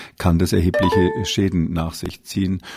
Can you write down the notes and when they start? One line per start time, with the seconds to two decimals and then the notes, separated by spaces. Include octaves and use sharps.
0.74 D5
0.83 B5
0.92 A4